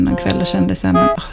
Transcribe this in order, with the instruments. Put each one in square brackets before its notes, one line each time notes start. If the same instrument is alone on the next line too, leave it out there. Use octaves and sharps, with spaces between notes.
[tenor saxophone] F3
[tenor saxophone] G#4 [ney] E5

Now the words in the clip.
någon kväll och kände så här, men åh,